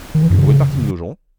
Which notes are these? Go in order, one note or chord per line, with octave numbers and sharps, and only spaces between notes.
D#3
E3
F#2
C#3